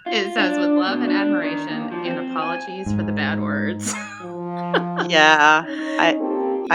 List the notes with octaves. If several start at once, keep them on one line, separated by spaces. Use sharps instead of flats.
F4
D4
B2
D4
D#3
D#2
F3
C4
G#5
G#2
F3
C#4 D#4
A#3 C4 F4 G4 A4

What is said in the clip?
It says with love and admiration and apologies for the bad words. yeah. I yeah.